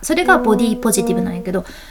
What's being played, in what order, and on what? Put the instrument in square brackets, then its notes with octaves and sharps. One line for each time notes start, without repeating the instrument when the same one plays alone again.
[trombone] B3
A#3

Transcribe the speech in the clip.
それがボディポジティブなんやけど